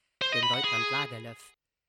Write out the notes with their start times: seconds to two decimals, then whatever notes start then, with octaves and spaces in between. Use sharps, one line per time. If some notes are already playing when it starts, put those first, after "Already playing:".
0.22 C5
0.32 D#5
0.43 B5
0.54 F#5
0.64 G#4